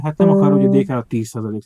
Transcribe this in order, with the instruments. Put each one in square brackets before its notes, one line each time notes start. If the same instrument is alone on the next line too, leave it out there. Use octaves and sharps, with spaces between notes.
[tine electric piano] G3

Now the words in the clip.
hát nem akar, hogy a DK a 10%